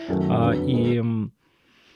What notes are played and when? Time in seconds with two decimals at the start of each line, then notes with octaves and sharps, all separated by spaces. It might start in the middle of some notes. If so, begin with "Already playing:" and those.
Already playing: E4
0.08 F#2 D#3 F#3 A3
0.40 F2 D3 F#3 B3
0.71 D#3 G#3 B3 D#4